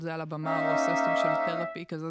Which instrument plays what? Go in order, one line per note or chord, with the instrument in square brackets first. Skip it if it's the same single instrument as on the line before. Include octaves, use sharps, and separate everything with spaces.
[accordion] A#3 C#4 D#4 [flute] E5